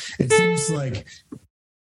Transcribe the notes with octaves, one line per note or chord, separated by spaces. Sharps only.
A4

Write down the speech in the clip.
It seems like